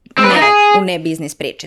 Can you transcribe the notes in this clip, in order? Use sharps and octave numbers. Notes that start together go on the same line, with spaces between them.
C4
B4
D4
D#4
G#4